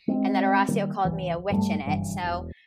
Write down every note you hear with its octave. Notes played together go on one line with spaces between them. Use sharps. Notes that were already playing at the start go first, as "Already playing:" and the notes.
G#3 C4
D#3 G3 A#3
G#1 C#2 E3
G#1 G2 G3 A3
F#1 G2 E3
E1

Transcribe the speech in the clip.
and that Horacio called me a witch in it. So